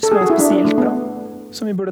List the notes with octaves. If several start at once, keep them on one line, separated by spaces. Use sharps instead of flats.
A4
G#4
F#4
E4
D4
D4
A3
B3